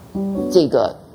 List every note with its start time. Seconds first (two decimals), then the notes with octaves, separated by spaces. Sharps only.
0.15 G3
0.35 B3 D4 F#4 C#5